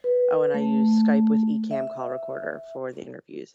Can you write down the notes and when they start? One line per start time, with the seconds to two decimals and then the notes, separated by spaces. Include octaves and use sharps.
0.04 B4
0.54 A3
1.71 E5